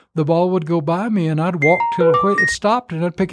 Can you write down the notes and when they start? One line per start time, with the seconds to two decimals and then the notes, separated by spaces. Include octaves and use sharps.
1.62 C7
1.80 A#5
2.00 B4
2.14 D6
2.38 A#6